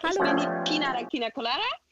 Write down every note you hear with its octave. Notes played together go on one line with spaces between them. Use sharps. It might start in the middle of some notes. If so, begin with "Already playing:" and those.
F3 G3 A3 B3 C#4 F4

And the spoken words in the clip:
Hallo. Ich bin die Pina der Pina Colada.